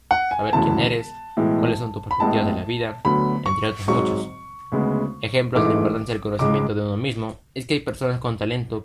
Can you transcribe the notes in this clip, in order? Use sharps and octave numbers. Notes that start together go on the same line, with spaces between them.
F#5
G#5
E1 D2 C#3 E3 B3 A5
B1 A2 E3 G#3
B5
A1 A2 G#3 B3 A5
D2 D3 F#3 B3 B5
C#6
G#1 G#2 F#3 C#6
D2 C#3 G#3 B3
A1 G#2 E3 A3 D6
C#2 C#3 G#3 D6